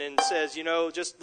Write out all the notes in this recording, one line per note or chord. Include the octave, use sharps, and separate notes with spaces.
G5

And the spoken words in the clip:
and says, you know, just